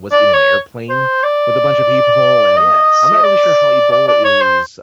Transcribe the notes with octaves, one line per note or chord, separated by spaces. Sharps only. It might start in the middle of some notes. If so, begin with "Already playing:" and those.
D5
C#5
C5
D5
D#5
D5
D5
D5
C#5
C5